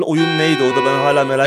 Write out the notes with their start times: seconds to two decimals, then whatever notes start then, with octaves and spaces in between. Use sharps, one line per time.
0.17 F#4 G5
0.70 B4